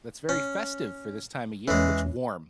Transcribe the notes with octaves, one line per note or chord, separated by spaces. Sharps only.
C#4
E2 E3 G#3 C#4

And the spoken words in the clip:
That's very festive for this time of year. It looks warm.